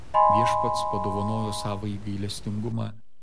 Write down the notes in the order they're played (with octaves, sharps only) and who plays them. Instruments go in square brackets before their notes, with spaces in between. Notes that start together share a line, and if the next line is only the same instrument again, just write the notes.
[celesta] D#5 G#5 B5 C6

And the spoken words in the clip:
viešpats padovanojo savo įgailestingumą